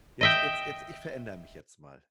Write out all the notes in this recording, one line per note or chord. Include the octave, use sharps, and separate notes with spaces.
D#5 E5 G5